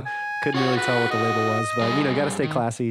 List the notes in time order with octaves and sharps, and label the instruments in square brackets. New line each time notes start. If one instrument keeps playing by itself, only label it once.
[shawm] G#5
[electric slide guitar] F4 F#4 G#4 [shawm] C#5
[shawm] B4
D#5
[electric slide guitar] F#2 G3 G#4
D#3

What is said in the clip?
but couldn't really tell what the label was. But you know, you got to stay classy.